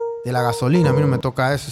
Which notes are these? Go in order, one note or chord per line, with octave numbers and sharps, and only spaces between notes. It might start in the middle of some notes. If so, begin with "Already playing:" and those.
Already playing: A#4
A#4
A#4
G2 D#3 G3 C#4 B4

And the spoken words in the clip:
de la gasolina. A mí no me toca eso.